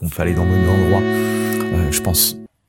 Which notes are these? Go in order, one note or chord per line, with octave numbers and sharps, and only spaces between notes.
A2 F#4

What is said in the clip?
On peut aller dans des endroits. je pense